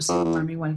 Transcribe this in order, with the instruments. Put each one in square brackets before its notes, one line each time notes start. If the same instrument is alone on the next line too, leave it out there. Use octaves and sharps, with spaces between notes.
[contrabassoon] F2
E2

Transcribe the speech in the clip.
ser humano igual